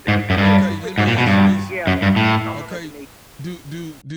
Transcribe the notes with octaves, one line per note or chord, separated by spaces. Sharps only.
G#2
F#2
G2
G#2
A#2
B2
G2
F#2
G2
A2